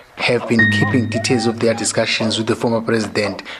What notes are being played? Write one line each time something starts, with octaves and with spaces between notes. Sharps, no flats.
G#2 A#6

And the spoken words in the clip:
have been keeping details of their discussions with the former president